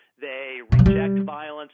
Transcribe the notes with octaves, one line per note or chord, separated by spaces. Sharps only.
C3
F#3
G3